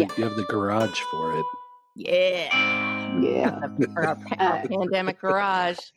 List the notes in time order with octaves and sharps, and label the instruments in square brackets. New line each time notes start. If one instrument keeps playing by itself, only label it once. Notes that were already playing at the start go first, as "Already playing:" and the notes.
[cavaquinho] D5
B4
[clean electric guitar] G#2 C4 D5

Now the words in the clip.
Yeah. you have the garage for it. Yeah. Yeah. Or our, pa- Uh, pandemic garage,